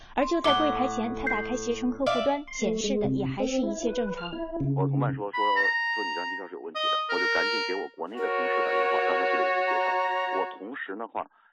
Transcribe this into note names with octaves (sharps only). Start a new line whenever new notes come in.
C6
A2 F#5 D6 C#7 G7
G6 C7
D5 E5 F5
C6
A3
G#3
C3
C4
E4
B4
F6
E4
C#3
B5
A#5
D#5
A#4
F#4 A#4 C#5
A#5